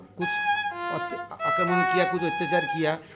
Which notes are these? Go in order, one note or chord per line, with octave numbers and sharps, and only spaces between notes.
G#5
F4
E5
F#4
G#5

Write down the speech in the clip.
कुछ आक्रमण किया, कुछ अत्याचार किया,